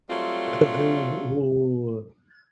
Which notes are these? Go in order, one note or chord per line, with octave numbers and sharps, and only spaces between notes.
F#3 G3 A3 C4 F4